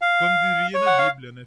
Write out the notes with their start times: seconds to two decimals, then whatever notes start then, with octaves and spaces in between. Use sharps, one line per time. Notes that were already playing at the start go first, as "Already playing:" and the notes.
0.01 F5
0.74 C#5
0.86 F#5
0.98 F5